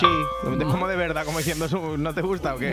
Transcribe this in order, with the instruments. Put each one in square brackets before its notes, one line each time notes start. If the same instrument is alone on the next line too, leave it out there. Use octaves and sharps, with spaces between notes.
[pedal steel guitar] C5 C#6 D6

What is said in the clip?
Sí, de, como de verdad, como diciendo, "Su- ¿no te gusta o qué?